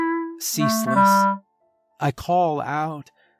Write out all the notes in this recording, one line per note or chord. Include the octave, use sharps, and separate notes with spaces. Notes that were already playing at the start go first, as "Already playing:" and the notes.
Already playing: E4
A3
A3
G3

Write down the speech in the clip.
ceaseless. I call out,